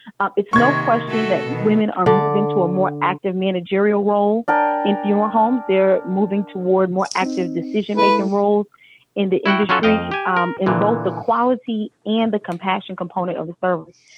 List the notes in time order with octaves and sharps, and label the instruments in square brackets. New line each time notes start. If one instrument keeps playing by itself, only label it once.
[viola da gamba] C3 D#3 A#3 [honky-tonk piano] C#6 G#6
[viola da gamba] A3 F#4 A4
B2 D#3
[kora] D3 D5
[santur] D4 A#4 G5 G#5
[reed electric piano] C4 D#4
[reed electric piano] G#3 E4 A4 [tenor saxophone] B4
[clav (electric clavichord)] E4 F#4 F#5 G5
F#3 C#4 F4 F#4 A4
F2 D#5 F5 G5
G4 G#5
A#4
A#2 D3 E3